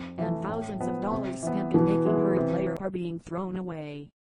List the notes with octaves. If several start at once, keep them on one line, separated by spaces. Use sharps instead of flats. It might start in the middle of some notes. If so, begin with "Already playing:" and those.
Already playing: F2
E3 A3
A2
F3 B3
C3
E3 B3
B2 E3
G#3 B3 E4
C3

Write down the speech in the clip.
and thousands of dollars spent in making her a player are being thrown away.